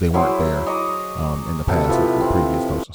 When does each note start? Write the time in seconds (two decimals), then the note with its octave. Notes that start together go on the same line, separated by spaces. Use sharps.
0.14 F#3 E4 G#4 C5
0.66 D#5 A#5 C#6 D6
1.68 C3 F#4 A4 B4
1.89 E3 F3 F4
2.20 C4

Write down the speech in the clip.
they weren't there um, in the past with, with previous coaching